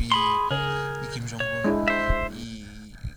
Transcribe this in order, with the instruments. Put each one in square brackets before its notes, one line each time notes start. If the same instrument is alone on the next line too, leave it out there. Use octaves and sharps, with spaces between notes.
[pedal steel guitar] G#4 B5 C6
[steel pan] C#3 [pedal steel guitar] G#4 A#4
[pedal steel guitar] C#5
[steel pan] G#3 D4 E4
[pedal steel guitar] C5 E5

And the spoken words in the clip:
e, e Kim Jong-un. E